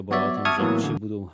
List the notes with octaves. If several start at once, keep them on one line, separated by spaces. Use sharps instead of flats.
F#3 B3 F#4 C#5 D5 E5
E5 A5 C#6 D#6 F6 G#6
A2 E3 F#3 A#3 B3
D3